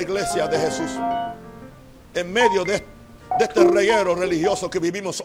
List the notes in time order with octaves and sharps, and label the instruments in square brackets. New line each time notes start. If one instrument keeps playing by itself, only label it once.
[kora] F5
G#3
C5
C3
C5
E4
A#3
F#5
[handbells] A#5
C7
F#5
F4
A#5
G4
F#5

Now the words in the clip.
iglesia de Jesús en medio de, este reguero religioso que vivimos